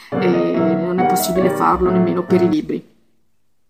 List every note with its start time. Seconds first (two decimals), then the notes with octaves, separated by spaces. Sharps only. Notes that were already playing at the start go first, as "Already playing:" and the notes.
0.12 D3 F#3 A#3 D5
0.33 D#5
0.54 D3 F#3 A#3 E5
0.97 D#3 G3 A#3 F#5
1.20 E5
1.35 C#5
1.41 D#3 G3 A#3 D5
1.84 A2 F#3 A3
2.28 A2 F#3 A3